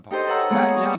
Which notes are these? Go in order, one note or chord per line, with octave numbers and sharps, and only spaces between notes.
D#4 G4 A4 C5 D#5
A4 B4 C#5 F#5 A#5 E6
G#3 A#3 B3 G#4 C#5
C#6 D#6